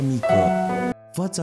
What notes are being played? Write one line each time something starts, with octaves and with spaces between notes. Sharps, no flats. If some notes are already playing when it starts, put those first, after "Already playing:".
E5
F#3 F#5
B3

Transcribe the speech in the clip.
mică. Fața